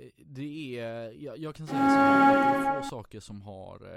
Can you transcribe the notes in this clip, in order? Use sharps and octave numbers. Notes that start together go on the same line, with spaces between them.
C#4